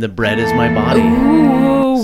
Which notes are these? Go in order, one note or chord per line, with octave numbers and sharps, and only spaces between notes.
E2 E3 A#3 A4
A#3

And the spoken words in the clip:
The bread is my body. Ooh.